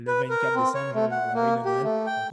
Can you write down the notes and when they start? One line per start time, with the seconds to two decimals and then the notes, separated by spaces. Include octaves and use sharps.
0.08 B4
0.30 A#4
0.55 C4
0.75 C#5
0.94 A3
1.11 F#5
1.35 A#3
1.65 G4
1.84 A3
2.07 G5